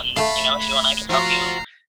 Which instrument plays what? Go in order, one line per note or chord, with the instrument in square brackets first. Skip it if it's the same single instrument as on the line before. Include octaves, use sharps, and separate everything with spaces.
[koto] A3 F5 [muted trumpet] A4 [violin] B5
[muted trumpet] G#3
[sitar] F3 F4 F#4 [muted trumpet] A4 [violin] A#5 C7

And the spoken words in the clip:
and you know if you want i can help you